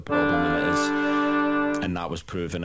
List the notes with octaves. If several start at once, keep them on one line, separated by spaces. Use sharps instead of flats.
D3 G3 D4
F5
D5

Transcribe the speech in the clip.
problem, and it is and that was proven